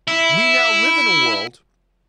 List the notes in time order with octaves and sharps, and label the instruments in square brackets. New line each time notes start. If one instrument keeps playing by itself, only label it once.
[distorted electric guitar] E4